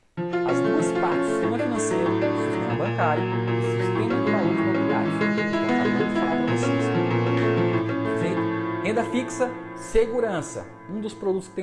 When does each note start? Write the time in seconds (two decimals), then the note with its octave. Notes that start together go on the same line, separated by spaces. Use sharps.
0.17 F3
0.33 F4
0.49 C#4
0.64 A3
0.80 F3
0.95 F4
1.12 C#4
1.27 A3
1.43 A2
1.59 D4
1.75 A3
1.91 F#3
2.06 A2
2.22 D4
2.37 A3
2.53 F#3
2.70 A#2
2.85 A#2
3.01 A#3
3.16 F#3
3.32 A#2
3.47 A#2
3.64 A#3
3.80 F#3
3.95 A2
4.10 C#4
4.27 G#3
4.43 E3
4.58 A2
4.75 C#4
4.89 G#3
5.05 E3
5.21 G#3
5.38 G#3
5.53 E4
5.69 B3
5.85 G#3
6.00 G#3
6.15 E4
6.32 B3
6.47 A#2
6.63 C#4
6.79 A3
6.95 F3
7.10 A#2
7.26 C#4
7.42 A3
7.57 F3
7.73 A2
7.89 C#4
8.04 A3
8.21 F3
8.37 A2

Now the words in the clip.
As duas partes, sistema financeiro, sistema bancário e sistema de valores mobiliários, que eu estou acabando de falar para vocês. Perfeito? Renda fixa, segurança. Um dos produtos que tem